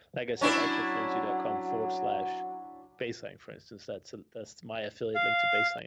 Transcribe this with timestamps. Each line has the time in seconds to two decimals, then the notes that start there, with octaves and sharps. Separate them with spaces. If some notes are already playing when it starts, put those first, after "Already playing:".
0.41 F#3 C#4 D4 E4
5.15 F5